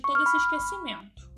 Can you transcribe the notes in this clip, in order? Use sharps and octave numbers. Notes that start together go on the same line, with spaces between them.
C#6
F6
B5